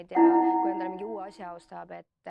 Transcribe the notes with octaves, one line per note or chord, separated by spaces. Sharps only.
D#4 E4 F#5